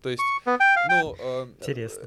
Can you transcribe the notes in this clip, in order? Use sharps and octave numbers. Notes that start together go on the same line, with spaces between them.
C#6
B3
G5
F5
G5